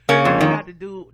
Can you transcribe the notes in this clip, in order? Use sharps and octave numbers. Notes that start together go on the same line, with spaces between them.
C#3 A#3 C#4
F2
D#3